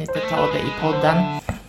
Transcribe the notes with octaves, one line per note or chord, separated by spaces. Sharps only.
C5
G#3
A3
A3 B4
G#3
G#3
D3
C5
E5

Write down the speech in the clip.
inte ta det i podden.